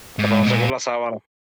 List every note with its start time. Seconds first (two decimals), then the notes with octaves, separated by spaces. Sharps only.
0.19 G#2
0.43 G#2
0.46 A#2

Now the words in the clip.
tapándose con la sábana.